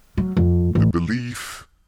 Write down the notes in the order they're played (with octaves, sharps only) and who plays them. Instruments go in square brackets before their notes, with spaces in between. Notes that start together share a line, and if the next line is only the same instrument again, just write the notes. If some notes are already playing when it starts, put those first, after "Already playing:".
[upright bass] F#3
F2
A1